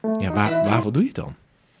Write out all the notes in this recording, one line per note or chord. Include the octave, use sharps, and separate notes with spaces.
A3
D#4 F#4
E3 B4 E5
G2 E4 F4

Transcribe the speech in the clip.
Ja, waar, waarvoor doe je het dan?